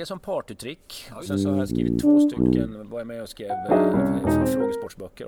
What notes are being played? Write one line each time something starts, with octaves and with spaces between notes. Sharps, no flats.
G2
A#1
D4
B1
F#5
F#3 D4 D#4 G#4 D#5 E5
C2 C#4 C#5
E1 D#4
C4
A#4